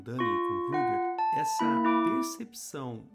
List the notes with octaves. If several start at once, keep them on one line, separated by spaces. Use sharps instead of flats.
F4 C#6
F4 F#5
A5
A#3 E4 B5
E4 D6 D7